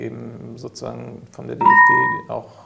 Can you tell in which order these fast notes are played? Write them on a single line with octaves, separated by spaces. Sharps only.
A#5 B5 A#6